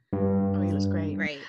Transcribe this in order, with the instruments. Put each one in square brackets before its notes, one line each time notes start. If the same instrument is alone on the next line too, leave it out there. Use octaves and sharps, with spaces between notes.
[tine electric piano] G2